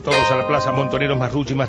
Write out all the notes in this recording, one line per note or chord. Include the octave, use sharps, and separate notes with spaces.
C5 D#5 G5 A#5